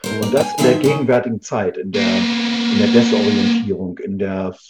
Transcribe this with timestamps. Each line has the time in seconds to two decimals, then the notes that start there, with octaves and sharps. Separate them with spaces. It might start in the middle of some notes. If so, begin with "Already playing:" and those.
0.04 A#4 C5
0.22 A#3
0.37 G5 G#5
0.58 F#2 D#3 C4 E4 G4 E5
0.84 C#3 C#4
1.94 A#3 B3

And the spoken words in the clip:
Mhm. Und das in der gegenwärtigen Zeit, in der, in der Desorientierung, in der,